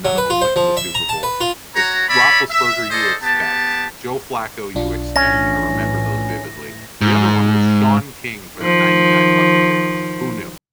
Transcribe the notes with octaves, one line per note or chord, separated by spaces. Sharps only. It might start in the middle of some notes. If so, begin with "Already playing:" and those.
F#3
B4
F4
C5
F3
E5
A#5
A5
B4
F4
F#4 C#5 A#5
C#5 D5 E5 B5
E5
G#4 A4 C5 D5 D#5
B3 G4 A5
B1 D4 F4
A2 E3 C#4 A#6
G#2
D#3 F3